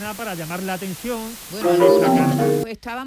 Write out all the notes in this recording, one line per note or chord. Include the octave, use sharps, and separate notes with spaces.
E4 F4 C5 F5
D#4 E4 G4 A#4 C#5 B5
F3 B3 C4 G5
D3 E4
D#4 G#4 A#4 F5